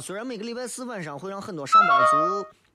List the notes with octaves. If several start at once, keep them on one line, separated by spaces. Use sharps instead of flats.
E6
F5
C#6
D#5